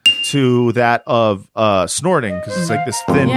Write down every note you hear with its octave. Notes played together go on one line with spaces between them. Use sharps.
F7
D#5
C5
F5
A#5
G#1 F2 C6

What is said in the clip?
to that of uh, snorting because it's like this thin Mm-hmm.